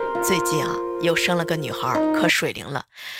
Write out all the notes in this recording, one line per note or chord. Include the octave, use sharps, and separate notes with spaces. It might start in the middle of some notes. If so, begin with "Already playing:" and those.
Already playing: A#4 C5
F4
D#4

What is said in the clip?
最近啊又生了个女孩，可水灵了。